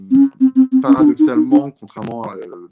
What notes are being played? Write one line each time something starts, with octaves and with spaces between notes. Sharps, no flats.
C4
C#4
C4
C4
C4
C#4
D#4
D4
D#4
D#4
D4